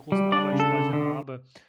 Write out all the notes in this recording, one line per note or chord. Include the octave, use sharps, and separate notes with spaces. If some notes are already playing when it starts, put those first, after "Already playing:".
G3
D4 D5
C#3
A4
D3
D3